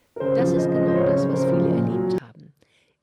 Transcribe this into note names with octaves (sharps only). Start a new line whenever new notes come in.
A#4
C#3 C5
F3
C#3 D#5
F3 D#5
C5
C#3 C#5
F3
C5
C#3 A#4
F3
A#2
F#3